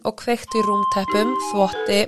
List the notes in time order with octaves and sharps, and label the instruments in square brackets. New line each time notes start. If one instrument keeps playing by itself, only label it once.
[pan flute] C6
[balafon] D#4 G4
[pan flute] G#5
[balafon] A4 B4 [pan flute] F#5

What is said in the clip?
og kveiktu í rúmteppum, þvotti,